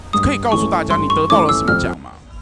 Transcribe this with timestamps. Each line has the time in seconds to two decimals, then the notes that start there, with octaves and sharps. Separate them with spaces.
0.13 G2 D#6
0.52 E3 A3 C#4 C#6
0.91 G2 C6
1.10 C#6
1.29 E3 A3 C#4 D6
1.49 E6
1.68 F2 F6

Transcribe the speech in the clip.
可以告诉大家你得到了什么奖吗？